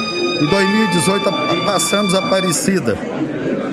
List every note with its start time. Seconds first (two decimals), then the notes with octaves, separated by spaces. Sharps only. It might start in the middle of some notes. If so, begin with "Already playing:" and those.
Already playing: D#6
0.48 A4 D6